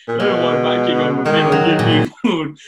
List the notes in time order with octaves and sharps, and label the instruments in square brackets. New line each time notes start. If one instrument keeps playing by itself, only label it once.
[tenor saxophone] A#2
[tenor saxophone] B2 [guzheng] G#3
[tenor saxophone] D#3 [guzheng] G#3
[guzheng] F#3
A#2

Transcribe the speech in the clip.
I don't know why Bakugan would be like, give me food.